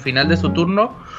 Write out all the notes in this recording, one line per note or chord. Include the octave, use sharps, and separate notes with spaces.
F#2 F#3 E4 G#4
G#3 C#4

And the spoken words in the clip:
final de su turno